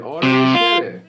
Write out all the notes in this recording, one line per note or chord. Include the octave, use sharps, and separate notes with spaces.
C3
F4